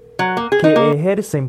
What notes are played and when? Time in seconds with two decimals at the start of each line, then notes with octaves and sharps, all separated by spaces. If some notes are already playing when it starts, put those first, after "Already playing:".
0.19 F#3
0.37 A#3
0.52 G#4
0.64 D#4
0.76 A#3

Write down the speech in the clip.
que ejercen